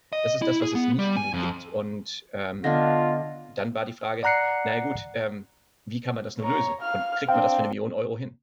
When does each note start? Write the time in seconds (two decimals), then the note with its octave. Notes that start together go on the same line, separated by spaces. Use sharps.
0.13 D#5
0.42 E4
0.62 G#4
0.75 B3
0.99 G3
1.17 G#5
1.34 F2
2.64 D3 B3 D4 F4 D#5 A#6
4.23 D5 F#5 A#5 F#6 C7 C#7
6.40 C#5 A#5
6.82 F5 F6
7.29 C4 D4 F5 G5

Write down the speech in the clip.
Das ist das, was es nicht genug gibt. Und ähm, dann war die Frage, naja gut, ähm, wie kann man das nur lösen? Und kriegt man das für eine Million Euro hin?